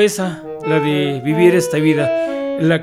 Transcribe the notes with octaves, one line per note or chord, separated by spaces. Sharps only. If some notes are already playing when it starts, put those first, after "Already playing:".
D#4
D#3
A4
F#3
F5
A3
B4
A#4
E4
C#4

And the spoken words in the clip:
esa, la de vivir esta vida, la